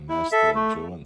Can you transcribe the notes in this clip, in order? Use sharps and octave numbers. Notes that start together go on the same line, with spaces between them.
E4
A4 E5
A3